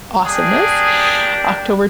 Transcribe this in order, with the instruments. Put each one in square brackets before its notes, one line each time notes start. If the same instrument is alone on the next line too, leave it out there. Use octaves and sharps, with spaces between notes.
[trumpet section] A#3 D4 G4 G#4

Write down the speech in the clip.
Awesomeness. October